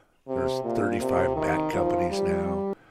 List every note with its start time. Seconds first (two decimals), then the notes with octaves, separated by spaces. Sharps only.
0.28 C3
0.64 A#2
1.01 C3
1.36 D#3
1.73 F3
2.10 G3